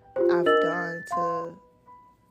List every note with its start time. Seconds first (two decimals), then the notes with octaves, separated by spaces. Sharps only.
0.16 F4 G4 C5
0.46 D4 A#4 D#5 E6 A6 F#7
0.72 A6
1.11 F5 C6